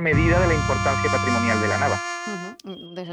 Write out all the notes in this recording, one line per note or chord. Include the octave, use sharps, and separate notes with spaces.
C2 G2 A#2 E3 F4 D6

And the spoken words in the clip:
medida de la importancia patrimonial de la Nava. Desde